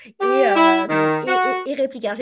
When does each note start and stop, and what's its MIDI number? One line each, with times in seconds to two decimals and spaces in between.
0.21 0.52 67
0.55 0.81 64
0.89 1.18 51
1.27 1.58 66